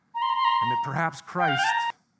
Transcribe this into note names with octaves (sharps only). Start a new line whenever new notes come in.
A#5
C6
A#5
C6
A#5
C6
A#5
G5
F5
G5
A5
A#5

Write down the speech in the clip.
and that perhaps Christ,